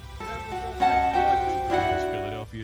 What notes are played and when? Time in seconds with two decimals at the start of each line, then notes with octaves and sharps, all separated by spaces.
0.20 A4
0.51 F#4
0.80 C#4 D#5 F#5 A5
1.13 F#4 G4 C5 G5
1.70 D4 E4 F#4 F#5